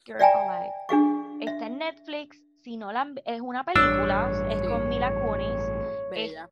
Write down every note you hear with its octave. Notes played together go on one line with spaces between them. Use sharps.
D5 E5 G5 G#5 A#5
D4 G#4 F5 C#6
E5
A1 G2 D4 C#5 E6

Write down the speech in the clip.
Girl Alive. Está en Netflix. Si no la es una película, es Sí. con Mila Kunis. Bella.